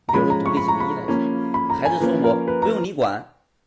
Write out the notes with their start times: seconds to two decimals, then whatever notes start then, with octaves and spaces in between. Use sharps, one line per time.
0.09 A#5
0.14 F3 G#3 C#4 B5
0.30 A#5
0.46 C#6
0.57 B5
0.68 A#5
0.80 B5
1.08 F3 A#3 C#4
1.54 B5
1.70 A#5
1.85 G#5
2.00 F3 A#3 C#4 B4
2.24 A#4
2.48 B4
2.62 A#5